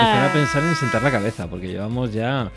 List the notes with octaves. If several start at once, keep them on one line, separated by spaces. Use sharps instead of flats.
E4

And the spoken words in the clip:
Empezar a pensar en sentar la cabeza, porque llevamos ya.